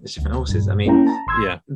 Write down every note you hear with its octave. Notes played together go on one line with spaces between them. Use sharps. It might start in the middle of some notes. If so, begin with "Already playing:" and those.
D2
A#1 G2
A#3 C#4 E4 G5 A#5
A5 A#5
A1 C6 E6 G#6